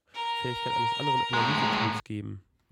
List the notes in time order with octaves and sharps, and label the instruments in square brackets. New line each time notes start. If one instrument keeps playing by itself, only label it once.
[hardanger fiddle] A#4 A#5
[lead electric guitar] A2 G#3